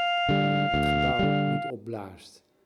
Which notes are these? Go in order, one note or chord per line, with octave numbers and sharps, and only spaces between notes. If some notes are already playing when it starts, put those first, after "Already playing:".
Already playing: F5
D3 G3
D2
D3 G3